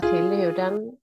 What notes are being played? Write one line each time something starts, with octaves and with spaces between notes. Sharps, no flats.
F4 G#4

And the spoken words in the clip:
till huden.